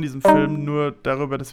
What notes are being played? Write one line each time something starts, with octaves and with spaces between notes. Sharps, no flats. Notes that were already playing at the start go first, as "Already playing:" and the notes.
G3 D#4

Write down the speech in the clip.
diesem Film, nur darüber, dass